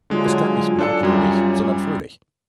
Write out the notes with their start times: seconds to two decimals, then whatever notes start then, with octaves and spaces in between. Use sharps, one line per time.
0.10 D3 F#3 G#3 F4 G#5
0.79 D4 A4 C#7
1.03 F#2 G3